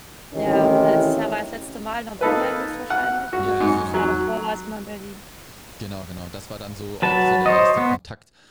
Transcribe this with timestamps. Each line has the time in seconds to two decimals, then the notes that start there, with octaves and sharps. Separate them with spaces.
0.34 A1 A2 C3 D#3 C#4
2.21 A#3 D#4 A4 B4
2.90 F#5
3.33 F#4
3.60 G#2
3.94 F#3
7.02 F#3 B4 A5
7.46 C5 C#5 D#5
7.77 B3